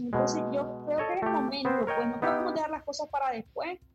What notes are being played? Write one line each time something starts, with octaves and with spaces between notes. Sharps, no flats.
B2 G#3
A4 C#5 D#5
A3 G4
B3 C4 C5
A#4 C#5 D#5 G5
B3 D#4 E4 G4